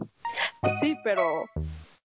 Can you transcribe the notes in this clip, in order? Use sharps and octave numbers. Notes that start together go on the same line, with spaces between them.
A#5
G#2 F#4 D#5 F#5 D#7
E5 C#6 B6
D#2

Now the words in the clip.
Sí, pero